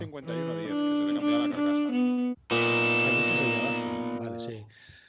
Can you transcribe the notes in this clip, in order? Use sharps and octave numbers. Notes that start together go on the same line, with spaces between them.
E3
D4
D4
D4
B3
A#2 B3 D#4 E7